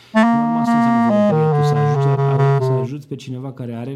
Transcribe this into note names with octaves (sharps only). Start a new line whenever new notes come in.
A3
A#3
A#3
G#3
D#3
D3
D3
C#3
C#3
C#3
C3